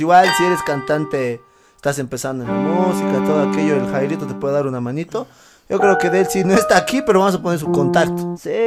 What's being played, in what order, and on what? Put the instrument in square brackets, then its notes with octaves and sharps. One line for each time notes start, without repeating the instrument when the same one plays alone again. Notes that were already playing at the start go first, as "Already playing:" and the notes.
[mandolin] G4 A#5 G6
[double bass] G3 D4
[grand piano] A#4 F#5 G5 F6 F#6
D#5 D#6
F3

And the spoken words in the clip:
Igual, si eres cantante, estás empezando en la música, todo aquello, el Jairito te puede dar una manito. Yo creo que de él sí no está aquí, pero vamos a poner su contacto. Sí,